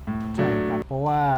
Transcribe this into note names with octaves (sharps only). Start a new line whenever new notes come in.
A2
F#3 A3 D4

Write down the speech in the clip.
ใช่ครับ เพราะว่า